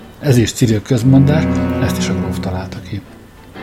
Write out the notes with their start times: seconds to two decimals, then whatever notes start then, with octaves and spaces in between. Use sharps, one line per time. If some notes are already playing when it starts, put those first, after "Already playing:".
1.03 F2 B2 F#3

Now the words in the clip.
Ez is Cyril közmondás, ezt is a gróf találta ki.